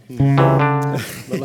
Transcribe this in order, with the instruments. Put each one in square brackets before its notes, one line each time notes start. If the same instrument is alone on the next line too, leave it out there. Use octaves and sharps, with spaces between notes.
[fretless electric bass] C#3
[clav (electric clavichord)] C#2 C3 E3
D3 D4